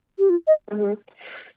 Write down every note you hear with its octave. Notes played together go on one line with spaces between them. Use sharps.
G4
F4
D#5